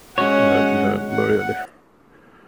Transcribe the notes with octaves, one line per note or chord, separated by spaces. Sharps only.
G#3 C#4 F#4 C#5 F#5
F#5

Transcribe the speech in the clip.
Där, där började det.